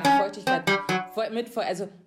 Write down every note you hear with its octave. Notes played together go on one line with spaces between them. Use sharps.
C#4
C4
G3
F#3